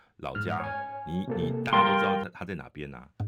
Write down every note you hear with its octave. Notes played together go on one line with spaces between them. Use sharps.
G#2 F6
C#5 G#5
C3 A#3 A4
G3 A#4 F5 G5 C6 A6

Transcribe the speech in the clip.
老家，你你大家都知道他他在哪边啊？